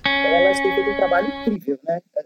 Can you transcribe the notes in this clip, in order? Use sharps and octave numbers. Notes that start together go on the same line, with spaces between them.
C#4